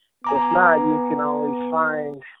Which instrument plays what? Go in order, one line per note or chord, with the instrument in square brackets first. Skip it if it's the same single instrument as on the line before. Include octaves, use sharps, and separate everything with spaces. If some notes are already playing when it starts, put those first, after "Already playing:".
[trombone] B3 [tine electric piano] G#5 A#5 D6